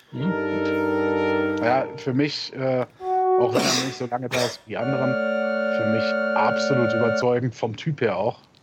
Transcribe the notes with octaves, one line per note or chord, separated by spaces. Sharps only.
G2 D#4 A4 A#4
F#4
A3 C#5 D5 F#5 F6